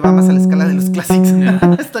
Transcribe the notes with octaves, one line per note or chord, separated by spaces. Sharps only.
F#3
F#3
F3